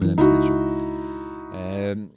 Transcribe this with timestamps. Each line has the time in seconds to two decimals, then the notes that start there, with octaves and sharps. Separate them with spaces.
0.02 F#2 E3
0.18 C#2 D#4 E4 F#4